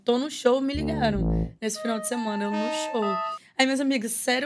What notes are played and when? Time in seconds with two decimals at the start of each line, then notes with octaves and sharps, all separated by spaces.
0.75 D2
1.15 A1
1.75 D#5
2.12 A5
2.52 D#4
3.02 E5 D#6